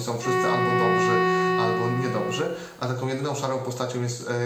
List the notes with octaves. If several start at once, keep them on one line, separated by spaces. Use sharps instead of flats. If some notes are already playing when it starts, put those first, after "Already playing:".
F3 F#4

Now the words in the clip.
są wszyscy albo dobrzy, albo niedobrzy, a taką jedyną szarą postacią jest